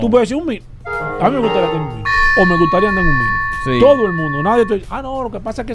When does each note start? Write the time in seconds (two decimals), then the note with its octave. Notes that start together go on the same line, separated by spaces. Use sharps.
0.86 G#4 A#4 F5
1.00 G#2 D#3
1.21 C#4 G4
1.42 D#3 G#4 A4 A#5
2.05 C#6 A6 A#6